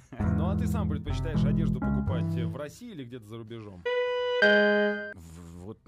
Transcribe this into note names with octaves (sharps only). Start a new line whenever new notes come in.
E2 G#2
F#1 C3
G#1 B2 E3 G#3
C2 C#3 G#3 C#4
G2 E3
B4
G#3 G6